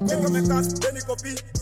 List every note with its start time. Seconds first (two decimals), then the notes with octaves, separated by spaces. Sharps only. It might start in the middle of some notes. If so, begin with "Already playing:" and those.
0.01 G3
0.06 G#2
0.12 F3